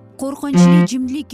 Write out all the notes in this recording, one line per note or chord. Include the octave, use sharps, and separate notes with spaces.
F3